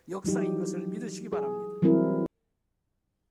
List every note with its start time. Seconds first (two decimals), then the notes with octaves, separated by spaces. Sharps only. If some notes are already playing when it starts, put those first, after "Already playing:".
0.24 E3 F#3 G3 D#4 G4
1.33 G#4
1.82 E3 F#3 G3 C4 E4 A#4